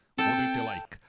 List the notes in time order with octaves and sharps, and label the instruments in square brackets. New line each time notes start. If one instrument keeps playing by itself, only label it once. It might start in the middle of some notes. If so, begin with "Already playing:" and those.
[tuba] C4 [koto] A4 [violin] G5 A5